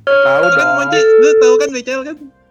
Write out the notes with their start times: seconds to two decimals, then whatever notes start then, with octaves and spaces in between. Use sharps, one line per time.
0.07 C#5 F6
0.43 F5 F6
0.93 A4